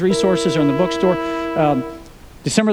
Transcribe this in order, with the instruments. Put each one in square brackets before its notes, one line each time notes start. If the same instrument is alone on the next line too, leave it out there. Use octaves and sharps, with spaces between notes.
[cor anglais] E4 [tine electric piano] A#4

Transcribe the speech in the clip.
resources are in the bookstore. Um, December